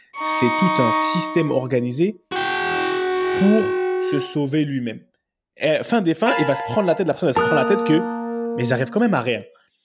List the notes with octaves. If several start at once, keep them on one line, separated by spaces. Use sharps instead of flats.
D#4 C#6
F#4 G5
A#4 F5 G#5 A5 B5
A#3 A#4 A5 D#6 F#6